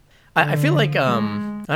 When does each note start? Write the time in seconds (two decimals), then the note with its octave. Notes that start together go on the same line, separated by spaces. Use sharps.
0.38 D3
0.72 F3
1.06 G#3